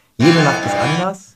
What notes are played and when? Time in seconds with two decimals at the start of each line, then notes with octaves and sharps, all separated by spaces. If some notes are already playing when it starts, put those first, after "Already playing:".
0.20 E3 C4 F4
0.35 F2 B3 A4
0.63 G2 B2
0.79 E3 B3